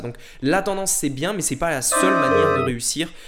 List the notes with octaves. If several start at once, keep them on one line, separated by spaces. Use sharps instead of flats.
C#4 D#4 C5 D5 E5 D#6
F#2 D3 G#4 A#4